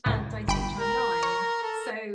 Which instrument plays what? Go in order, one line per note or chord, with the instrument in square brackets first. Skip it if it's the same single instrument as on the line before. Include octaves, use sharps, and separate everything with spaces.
[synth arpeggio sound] C#2 A2
G1 G5 B5
[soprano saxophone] A#4
[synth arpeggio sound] C#5
[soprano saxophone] A4